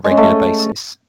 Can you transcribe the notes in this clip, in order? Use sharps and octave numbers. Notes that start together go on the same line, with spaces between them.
G#3
C#4
A3